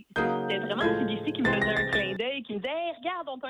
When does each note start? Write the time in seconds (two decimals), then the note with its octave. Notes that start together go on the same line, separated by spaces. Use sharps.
0.16 C#3 F#3 A#3 D#4 G6
0.81 A2 F3 G#3 G#6
1.44 C3 E3 G#3 C4 A6
1.62 A#6
1.77 A6
1.93 A6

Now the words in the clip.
c'était vraiment CBC qui me faisait un clin d'œil, qui me disait regarde, on t'a